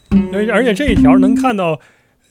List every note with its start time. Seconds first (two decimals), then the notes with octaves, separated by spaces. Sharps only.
0.11 G3
0.16 F#3
0.88 C#4
0.96 C4